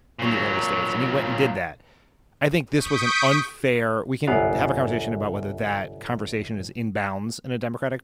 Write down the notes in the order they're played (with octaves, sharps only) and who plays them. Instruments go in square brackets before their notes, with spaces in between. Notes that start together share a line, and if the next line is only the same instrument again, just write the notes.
[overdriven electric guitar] A#2 F#3
[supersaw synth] C#6 D#6 G6 B6 D7
[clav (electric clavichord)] G1 C2 F#2 B3 F5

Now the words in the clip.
in the early states. And he went and did that. I think this was an unfair. We can have a conversation about whether that conversation is in bounds in a Democratic